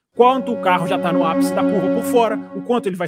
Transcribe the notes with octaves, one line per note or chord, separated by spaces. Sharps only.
F#3 C#4